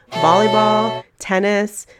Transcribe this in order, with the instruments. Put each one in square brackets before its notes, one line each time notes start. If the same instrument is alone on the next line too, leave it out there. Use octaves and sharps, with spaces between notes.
[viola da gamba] B2 F#4 C#5 [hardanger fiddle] A4 [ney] E5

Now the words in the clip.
volleyball, tennis.